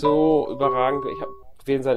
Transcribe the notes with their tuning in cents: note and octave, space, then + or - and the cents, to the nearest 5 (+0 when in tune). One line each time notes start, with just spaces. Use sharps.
C#5 +35 B5 +0
G4 -5 C#6 +0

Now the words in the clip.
so überragend ich hab, gewesen sein.